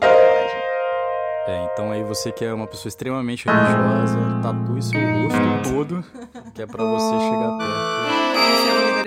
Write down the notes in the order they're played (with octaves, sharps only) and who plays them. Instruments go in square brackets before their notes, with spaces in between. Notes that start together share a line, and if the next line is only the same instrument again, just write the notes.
[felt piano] A#4 C5 D#5 F5
[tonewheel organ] A#2 F3 [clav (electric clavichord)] G#3 A3 [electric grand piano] D#5
[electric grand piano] C4
D#4 C#7
[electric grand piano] G#2 B3 [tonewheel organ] D#5
[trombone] A3 [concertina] D#6
[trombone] E3 [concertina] A3 D6 F#6
[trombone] C4 [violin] D4 E4
[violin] A#3 D7 [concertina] G#4 E5 D#6
[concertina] D#4 C5 D6